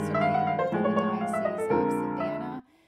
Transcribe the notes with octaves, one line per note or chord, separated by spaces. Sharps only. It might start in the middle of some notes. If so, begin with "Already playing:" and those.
Already playing: G2 D#3 G#3
E5
F5
F#5
F5
C5
A2 F3 G#3
C#5
C#5
F5
E5
D#5
A4
F2 D3 F3 G#3 A#4
E5